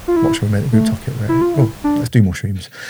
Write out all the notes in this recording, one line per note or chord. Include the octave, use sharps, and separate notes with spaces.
F4
E4
A3
E4
F4
E4
D4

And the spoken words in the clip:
What should we make the group topic? Right? Oh, let's do mushrooms.